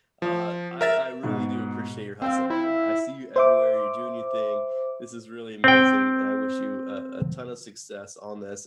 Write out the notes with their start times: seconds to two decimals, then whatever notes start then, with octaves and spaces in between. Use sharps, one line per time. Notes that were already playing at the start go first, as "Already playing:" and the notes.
0.22 F3
0.81 A#4 E5 A6
1.23 G#2 B2
2.22 C4 F5 G5 E6
2.50 E4
3.36 C5 E5 D6
5.64 C4 G5